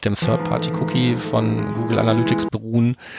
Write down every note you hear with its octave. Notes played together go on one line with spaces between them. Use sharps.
E3 F3
G#2
A3
G#2
F3
G#2
A3
G#2
G#3
E3
B3
E3
G#3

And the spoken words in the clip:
dem Third-Party-Cookie von Google Analytics beruhen,